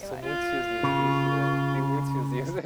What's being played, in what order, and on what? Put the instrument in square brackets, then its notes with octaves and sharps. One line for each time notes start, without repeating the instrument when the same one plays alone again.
[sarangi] F4
[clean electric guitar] C#3